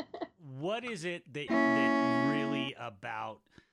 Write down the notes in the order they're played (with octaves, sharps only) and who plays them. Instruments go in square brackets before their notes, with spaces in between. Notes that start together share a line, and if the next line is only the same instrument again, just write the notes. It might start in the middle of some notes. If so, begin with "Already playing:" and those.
[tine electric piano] A#3 E4 E5 [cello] C#4